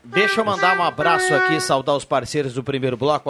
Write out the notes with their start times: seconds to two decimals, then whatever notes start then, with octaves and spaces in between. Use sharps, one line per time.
0.13 G4
0.57 G4
1.01 F#4